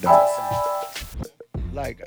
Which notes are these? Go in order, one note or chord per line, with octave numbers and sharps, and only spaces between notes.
D5 E5 G5 G#5 B5 E6